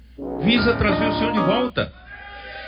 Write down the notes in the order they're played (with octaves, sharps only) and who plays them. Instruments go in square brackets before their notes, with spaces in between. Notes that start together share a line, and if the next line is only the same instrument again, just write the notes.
[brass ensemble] B1 [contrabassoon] C#3
[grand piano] D1 F6
[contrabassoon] F#1 [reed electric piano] D4 D#5 [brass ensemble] F4 A#5
[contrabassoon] B2 [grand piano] C#4 D6 D#6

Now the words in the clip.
Visa trazer o Senhor de volta.